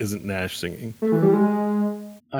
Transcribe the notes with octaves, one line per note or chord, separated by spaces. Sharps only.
A3
E3
G3
G#3
G#3